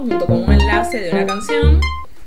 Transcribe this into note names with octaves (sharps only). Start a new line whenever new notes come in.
F4
A#2
C#2
A#5
F4
C7
G3
D#6
A#4
D2
C6